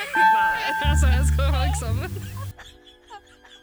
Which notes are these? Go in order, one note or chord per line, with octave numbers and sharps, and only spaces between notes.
A5 G6
D2
G2